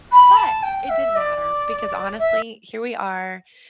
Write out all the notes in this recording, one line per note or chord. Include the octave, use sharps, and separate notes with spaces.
B5
A5
G5
E5
D5
E5